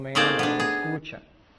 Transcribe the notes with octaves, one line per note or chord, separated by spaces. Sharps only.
A3 A#3 C4 D#4 G#4 D5
B3 D4
G#4